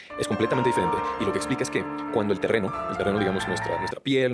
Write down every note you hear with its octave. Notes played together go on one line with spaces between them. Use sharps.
D4 D5 D6
C5 C6
D2
A#4 A#5
D2 A#4 A#5
D6
C5 C6
D3 C6
D5 D6
D2
D3
A3
A3
D6
F3 E5 E6
F5 F6
A1
G5 G6
G6
A2 A5 A6
A#5 A#6
A6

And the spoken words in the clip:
es completamente diferente. Y lo que explica es que cuando el terreno, el terreno, digamos, nuestra, nuestra piel,